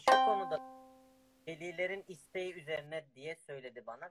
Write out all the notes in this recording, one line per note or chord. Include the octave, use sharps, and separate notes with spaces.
C4 G5